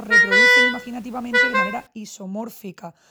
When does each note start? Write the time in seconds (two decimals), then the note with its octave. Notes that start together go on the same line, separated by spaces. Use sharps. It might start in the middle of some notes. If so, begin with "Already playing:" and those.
0.11 A#4
0.31 B4
1.34 B4
1.54 C5